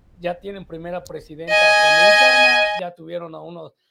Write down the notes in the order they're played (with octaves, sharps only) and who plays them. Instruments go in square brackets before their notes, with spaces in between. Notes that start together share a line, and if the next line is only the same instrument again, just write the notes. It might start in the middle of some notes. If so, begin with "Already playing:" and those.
[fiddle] D#5 G#5